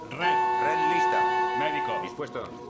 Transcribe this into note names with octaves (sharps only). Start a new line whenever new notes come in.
F#4 A5